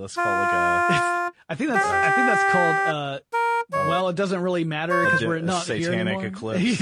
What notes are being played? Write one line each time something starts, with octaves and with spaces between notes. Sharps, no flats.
F4
G4
G#4
G4
A#4
C#5
C#5
C5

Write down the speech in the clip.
That's called like a. I think that's, uh, I think that's called, uh, oh, well, it doesn't really matter because we're not satanic here eclipse.